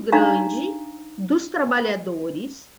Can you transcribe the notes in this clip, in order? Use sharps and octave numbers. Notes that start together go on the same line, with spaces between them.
D4 D#4 F5 A#5